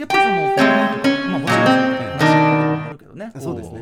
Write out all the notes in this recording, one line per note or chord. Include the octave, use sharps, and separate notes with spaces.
G4 G5
G#3 A3 C4 C#5
C#4
A#2 F#3 G#3
C4
B2 D#3 D4